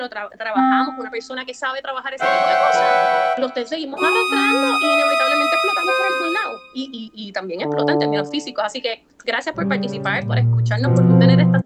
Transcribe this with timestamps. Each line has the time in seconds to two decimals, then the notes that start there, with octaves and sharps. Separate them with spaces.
0.56 C4
2.21 C5 C#5 E5 F#5 G5
2.75 B4 C#5
3.99 F#4 D#6
4.30 C#4
4.83 E5
5.88 C5
7.63 D3
9.55 C#3 G3
10.22 A#2
10.82 B2 F3 C4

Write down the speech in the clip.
lo trabajamos con una persona que sabe trabajar ese tipo de cosas, los seguimos arrastrando y inevitablemente explotamos por algún lado. Y, y, y, también explota en términos físicos. Así que gracias por participar, por escucharnos, por tú tener estos